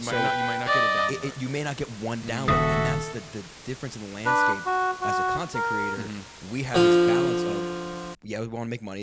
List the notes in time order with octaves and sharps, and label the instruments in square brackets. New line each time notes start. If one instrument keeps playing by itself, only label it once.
[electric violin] B4 G5
D5 D#5
[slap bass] D#1 D#2 C#3 [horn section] F#4 E5 [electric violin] A4 [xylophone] D#6
[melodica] D4 B4
F#4
F#4
A#4
[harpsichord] D3 F3 F4